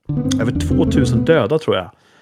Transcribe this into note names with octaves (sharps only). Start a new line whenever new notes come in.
D3
B3
G2 C4
D3
E2 D4
C3 C4
E2 A3
B3
B2 A3
B3